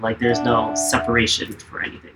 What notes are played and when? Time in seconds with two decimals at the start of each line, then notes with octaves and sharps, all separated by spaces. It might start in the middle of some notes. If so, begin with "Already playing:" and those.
0.22 F#5
0.29 D4 E5
0.48 E5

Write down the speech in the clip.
Like there's no separation for anything.